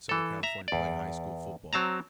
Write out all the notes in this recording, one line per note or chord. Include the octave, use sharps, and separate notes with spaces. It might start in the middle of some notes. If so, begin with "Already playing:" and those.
E3 A4
E5 A#5
E2 D5
F#3 C4 A5 A#5